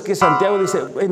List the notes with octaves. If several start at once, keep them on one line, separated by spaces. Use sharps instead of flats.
F#5 B5 C6 D6 E6 F6